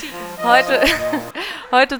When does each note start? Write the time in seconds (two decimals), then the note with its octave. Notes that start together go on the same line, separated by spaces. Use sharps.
0.11 F3
0.38 F3 D#5
0.66 A#2
0.93 A#2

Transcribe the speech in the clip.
Heute, heute